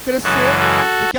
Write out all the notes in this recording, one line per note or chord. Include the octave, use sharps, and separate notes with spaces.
F#2 C#3 E3 G#3 F#4 A4
F#4 A4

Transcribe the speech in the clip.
crescer, porque